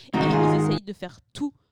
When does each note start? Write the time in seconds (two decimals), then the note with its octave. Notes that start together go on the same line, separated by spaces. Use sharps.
0.13 G#2 D#3 G#3 D#4 F#4
0.32 F4 G#4